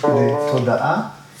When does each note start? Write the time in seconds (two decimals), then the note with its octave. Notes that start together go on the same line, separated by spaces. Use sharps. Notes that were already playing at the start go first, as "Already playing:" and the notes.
0.03 D3
0.13 C#3
0.33 D3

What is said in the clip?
לתודעה,